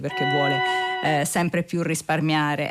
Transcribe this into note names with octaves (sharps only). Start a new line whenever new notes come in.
F#4 B5